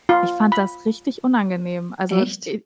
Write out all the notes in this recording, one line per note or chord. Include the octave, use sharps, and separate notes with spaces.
F4
B5